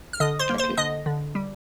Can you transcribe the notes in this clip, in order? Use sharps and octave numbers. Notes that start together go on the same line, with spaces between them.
F6
D3 D#5 D#6
C5 C6
A#3
C5 C6
D3 D#5 D#6
D3
G3